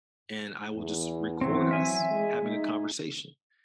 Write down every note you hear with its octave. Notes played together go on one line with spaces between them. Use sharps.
E2
E3 F#3 C4
F#3 E5 G#5
G#3
D#4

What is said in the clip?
and I will just record us having a conversation.